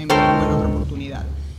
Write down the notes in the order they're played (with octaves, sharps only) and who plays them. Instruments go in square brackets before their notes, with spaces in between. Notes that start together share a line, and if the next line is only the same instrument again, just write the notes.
[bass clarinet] C#2 [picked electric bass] D3 [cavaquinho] A4 A#4 [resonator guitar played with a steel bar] C5 C#5 G5